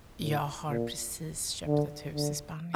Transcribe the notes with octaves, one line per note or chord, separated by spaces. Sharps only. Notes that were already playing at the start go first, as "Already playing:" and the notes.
A2
A#2
D3
D3